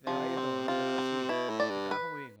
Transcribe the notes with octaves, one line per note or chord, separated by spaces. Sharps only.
C3 F3
C4
C3 F4
C4
B2 E4
A2
D5
G2
B4